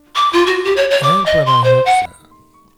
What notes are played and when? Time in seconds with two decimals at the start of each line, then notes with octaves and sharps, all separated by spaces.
0.16 D6
0.33 F4
0.47 F#4
0.65 G4
0.76 C#5
0.91 C#5
1.03 D6
1.26 D#5
1.46 C6
1.64 C5
1.85 F#5